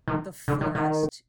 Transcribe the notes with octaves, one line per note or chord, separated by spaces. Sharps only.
D#3
D3
D#3
D#3